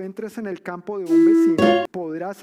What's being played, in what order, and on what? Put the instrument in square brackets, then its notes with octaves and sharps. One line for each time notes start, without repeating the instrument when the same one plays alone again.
[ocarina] E4
[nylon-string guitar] F4 C#5 [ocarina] F#4